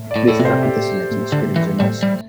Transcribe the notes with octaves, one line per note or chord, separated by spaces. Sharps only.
D5
A2
A2 A4
C3
C5
G4
D3
E3
G3
G3